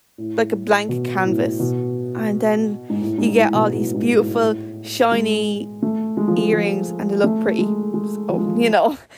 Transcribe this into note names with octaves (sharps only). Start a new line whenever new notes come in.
A2
B2
A2
B2
G#2
A2
G#2
G#2
A2
B2
A2
G#2
A2
G#3
A3
G#3
F3
G#3
F3
A3
G#3
G#3
F3
G#3
F3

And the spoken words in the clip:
like a blank canvas and then you get all these beautiful shiny earrings and they look pretty. So you know